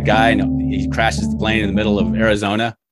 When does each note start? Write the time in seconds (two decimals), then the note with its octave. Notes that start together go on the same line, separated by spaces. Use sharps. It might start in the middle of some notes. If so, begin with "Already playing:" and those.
Already playing: D2 C#3
0.13 B3
0.18 C4
1.18 G#3
1.22 A3
1.40 G3
1.48 G#3
1.62 G3
1.74 G#3
2.00 C#2 C3 A3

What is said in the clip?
guy and he crashes the plane in the middle of Arizona,